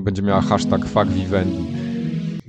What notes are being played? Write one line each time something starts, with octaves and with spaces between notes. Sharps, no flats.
E2 C#3 E3 G#3 B3
G#2 D#3 G#3 B3
G#2 D#3 A#3 C#4
G#2 D#3 C#4 E4
F#2 C#3 E3 F#3 A#3
D#2 D#3 E3 G#3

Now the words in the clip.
będzie miała hashtag fuck Vivendi.